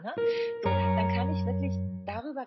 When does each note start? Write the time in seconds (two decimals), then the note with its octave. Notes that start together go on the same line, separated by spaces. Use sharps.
0.18 A#4
0.65 F#2 C#5 A#5